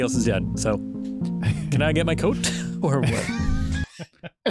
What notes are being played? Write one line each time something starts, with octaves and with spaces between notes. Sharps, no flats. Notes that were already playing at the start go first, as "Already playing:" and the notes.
C4
A#1 G#2 F3 A#3
G#3
A#3
G#3 C4
G#3 C4
F3 A#3
A#3
D#3 G#3
G#1 G#2 F3 A#3
C4
F3 A#3
G#3
F3 A#3
A#3
F1 D#2 G#3 C4